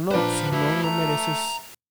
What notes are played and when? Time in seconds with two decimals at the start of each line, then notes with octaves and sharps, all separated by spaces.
0.11 F3 D4 B4 C5 A#5
0.53 E4 F#4 C5
0.84 A3 A#5